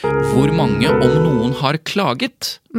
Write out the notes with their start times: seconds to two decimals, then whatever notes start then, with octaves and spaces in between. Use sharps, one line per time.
0.03 C#2 G#4 A#4
0.33 G#3
0.61 C#2
0.85 A#4
0.89 B2 A4 B4